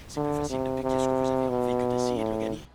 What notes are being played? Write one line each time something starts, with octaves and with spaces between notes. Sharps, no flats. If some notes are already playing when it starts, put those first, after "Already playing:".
D3
C3
C3
B2
A2